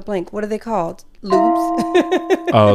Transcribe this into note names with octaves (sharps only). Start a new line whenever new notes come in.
E4 E5 F5 C6